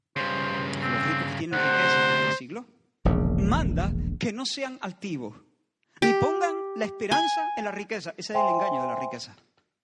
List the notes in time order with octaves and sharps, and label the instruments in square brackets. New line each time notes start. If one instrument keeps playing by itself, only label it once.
[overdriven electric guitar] G2 C#3 [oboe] C5
[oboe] C4
[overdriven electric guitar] D2 C3 [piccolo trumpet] C5 [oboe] F#5
[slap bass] E1 A#1 E2 C#3
[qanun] G4
G#5
[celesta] C5 E5 G5 G#5 C6